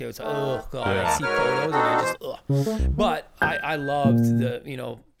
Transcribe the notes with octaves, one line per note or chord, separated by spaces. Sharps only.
D#3 A3
B2 G3 A#4
G#3 A#3 A5 A#5
G#2 F#3 A#4 B4 C#5 F6
C4 D4 D#4 F#4 A4
B2 E3 C5
C#3
A3
C2
A#3
G6
A#2